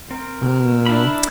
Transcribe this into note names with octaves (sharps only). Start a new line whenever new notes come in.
C4 A#4
D4 E4 E5 B5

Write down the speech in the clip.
Hmm.